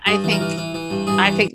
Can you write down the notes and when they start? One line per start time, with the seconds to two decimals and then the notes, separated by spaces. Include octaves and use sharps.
0.06 G2 G#4
0.24 E3
0.32 A#4
0.41 E3
0.58 E3
0.74 E3
0.90 G2
1.07 G2 G#4
1.25 E3